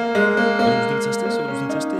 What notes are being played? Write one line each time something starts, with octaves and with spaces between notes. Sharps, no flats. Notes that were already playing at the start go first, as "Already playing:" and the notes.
Already playing: A#3
G#3
A#3
A#3
A#3
C#4
D#4